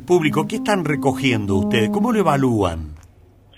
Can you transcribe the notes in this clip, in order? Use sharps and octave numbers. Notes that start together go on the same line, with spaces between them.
G#3
C4
C4
G#3
G3